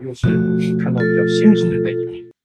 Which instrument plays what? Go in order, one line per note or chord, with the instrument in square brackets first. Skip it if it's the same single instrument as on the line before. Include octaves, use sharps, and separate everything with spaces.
[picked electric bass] B2 F3 A3 [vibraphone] F#4
[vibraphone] F4 A4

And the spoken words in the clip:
又是看到比较现实的那一面。